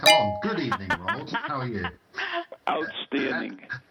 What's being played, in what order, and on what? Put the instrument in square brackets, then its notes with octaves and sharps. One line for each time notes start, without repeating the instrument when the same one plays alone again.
[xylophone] D#5 G#5 C7 F#7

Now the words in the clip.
come on. Good evening, Ronald. How are you? Outstanding.